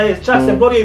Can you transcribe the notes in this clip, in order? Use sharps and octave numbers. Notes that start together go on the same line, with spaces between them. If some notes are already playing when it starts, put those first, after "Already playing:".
C3